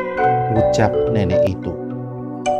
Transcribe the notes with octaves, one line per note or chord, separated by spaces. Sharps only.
A4 F#5 F#6
D5 G5
A4
D5